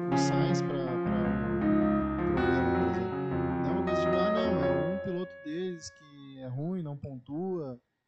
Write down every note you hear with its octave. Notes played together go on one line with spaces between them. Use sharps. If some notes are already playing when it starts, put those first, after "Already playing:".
Already playing: F3
C#3 C#4
F3
F3
F3
F3
C#2
C#2
F3
C#2 D#4
C#2
C#2
F3
F2 F#4
F2
F#3
F#3
C#3
F2
F2
F#3
F2 D#5
F#3
D#5
F#3
C#5
F2
F2 C#5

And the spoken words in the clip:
o Sainz pra o, o problema, por exemplo. Não é uma coisa tipo, ah, não, é um piloto deles que é ruim, não pontua,